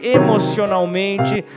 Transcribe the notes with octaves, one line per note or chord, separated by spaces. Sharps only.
C3 D#3 F#3 C#5
D#5
C3 F5